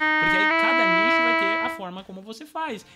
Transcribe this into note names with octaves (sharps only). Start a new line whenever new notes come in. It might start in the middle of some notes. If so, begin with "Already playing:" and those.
Already playing: D#4
E4